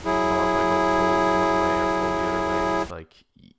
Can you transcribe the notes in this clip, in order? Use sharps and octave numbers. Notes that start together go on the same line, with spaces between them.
F#3 E4 G#4